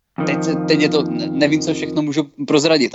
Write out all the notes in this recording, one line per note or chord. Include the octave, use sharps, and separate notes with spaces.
F2 D#3 F3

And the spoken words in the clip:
Teď, se, teď je to, nevím, co všechno můžu prozradit,